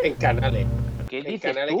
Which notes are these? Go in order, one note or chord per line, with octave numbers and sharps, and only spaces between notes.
C2 A#2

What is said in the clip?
en canales. ¿Qué En dices canales tú?